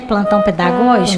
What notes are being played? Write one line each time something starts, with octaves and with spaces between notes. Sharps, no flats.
D#5
B3